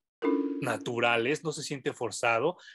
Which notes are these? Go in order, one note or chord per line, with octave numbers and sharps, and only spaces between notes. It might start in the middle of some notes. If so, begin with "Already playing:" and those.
C#4 D4 E4 F4 A4 A#4